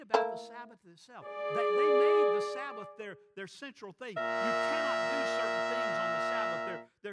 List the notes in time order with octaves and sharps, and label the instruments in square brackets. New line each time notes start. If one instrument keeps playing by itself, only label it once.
[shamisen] A3 A#3 E4
[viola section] G#4 D5
[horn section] A#2 A#4 E5